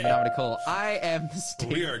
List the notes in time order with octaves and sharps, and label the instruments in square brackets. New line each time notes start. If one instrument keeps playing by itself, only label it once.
[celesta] D#5 [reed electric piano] F5